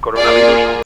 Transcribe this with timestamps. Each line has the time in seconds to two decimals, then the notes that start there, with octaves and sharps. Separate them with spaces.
0.17 A#3 F4 G#4 D5